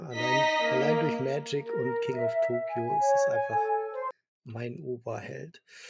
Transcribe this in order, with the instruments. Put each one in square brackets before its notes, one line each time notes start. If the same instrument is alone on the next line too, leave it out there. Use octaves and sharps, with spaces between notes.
[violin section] D#4 D#5 B6
A#3
[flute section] A#4
E5
G#5
C#5
G#5
A4
C5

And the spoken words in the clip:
Allein, allein durch Magic und King of Tokyo ist es einfach mein Oberheld.